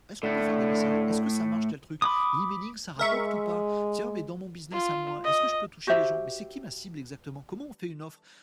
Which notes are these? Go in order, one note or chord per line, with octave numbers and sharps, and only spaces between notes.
A2 D3 A3
B5 D6 D#6
G#3 A#4 E5 C#6
F4
D#5
F#4 G4 C5 E5